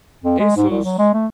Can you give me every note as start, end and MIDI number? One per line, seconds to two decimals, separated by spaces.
0.24 0.37 41
0.40 0.52 56
0.56 0.67 44
0.70 0.83 36
0.85 0.96 54
0.99 1.12 56
1.14 1.27 57